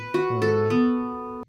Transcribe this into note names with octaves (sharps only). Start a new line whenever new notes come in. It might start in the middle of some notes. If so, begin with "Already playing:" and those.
Already playing: B4
F#4
A4
B3